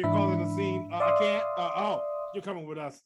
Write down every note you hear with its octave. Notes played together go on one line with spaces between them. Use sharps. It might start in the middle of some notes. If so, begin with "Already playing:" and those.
G#2 E3 D4 E5 B5
D5 E5 F5 C6 D#6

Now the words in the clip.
You're causing a scene. Uh, I can't. Uh, oh, you're coming with us.